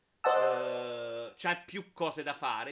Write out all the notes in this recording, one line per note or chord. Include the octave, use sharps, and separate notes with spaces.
C5 D5 D#5 F#5 A5 E6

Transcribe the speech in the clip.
Uh, c'ha più cose da fare.